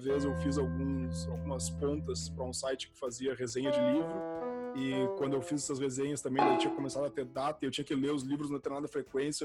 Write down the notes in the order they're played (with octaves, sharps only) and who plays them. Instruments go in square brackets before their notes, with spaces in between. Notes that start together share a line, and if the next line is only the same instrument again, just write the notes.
[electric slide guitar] E2 [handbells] C5
[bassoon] D4
E3
B3
G3
F3
[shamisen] E4 F#4 G#5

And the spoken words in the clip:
vez eu fiz alguns, algumas pontas para um site que fazia resenha de livro e quando eu fiz essas resenhas também, daí tinha começado a ter data e eu tinha que ler os livros na determinada frequência,